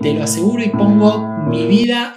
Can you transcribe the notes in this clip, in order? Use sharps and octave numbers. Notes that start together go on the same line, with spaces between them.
A2
A2
A#2